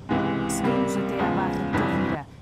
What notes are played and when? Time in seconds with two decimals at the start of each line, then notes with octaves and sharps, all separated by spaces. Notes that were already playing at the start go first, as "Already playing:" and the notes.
0.09 C#2 C3 E3 G#3
0.64 C#2 C3 G3 A#3
1.19 E2 C#3 F3 G#3
1.73 G1 F2 C3 E3 G3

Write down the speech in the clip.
Seguimos até à Barra de Tavira.